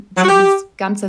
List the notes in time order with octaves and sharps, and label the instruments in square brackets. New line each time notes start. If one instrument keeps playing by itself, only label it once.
[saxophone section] F#3
F#4
G4